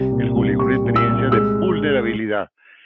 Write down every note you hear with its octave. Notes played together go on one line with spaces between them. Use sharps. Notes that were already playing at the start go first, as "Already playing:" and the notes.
Already playing: C2 C3 G3
A#2
C2
G3 C#6
A#2
E6
C2
G#3 E6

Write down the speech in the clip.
el Julio, una experiencia de vulnerabilidad.